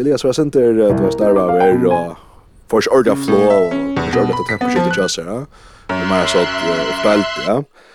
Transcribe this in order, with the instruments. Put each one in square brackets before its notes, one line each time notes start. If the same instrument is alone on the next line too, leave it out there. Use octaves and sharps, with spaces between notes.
[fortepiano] C2
A#4
D#4
D6
F5
G5
B2
G#5
[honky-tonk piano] C#3
A2
E5
C#4
E2
B2
B5
B6
B3
F3
F#6
[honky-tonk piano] F#2 [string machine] E5 C6 F#6